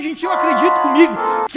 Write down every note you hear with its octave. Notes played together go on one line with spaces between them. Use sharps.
F4 C#5 D#5 F#5 A5 B5
G#3 A#3 C4 F4 A4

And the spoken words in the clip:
gente, eu acredito comigo, que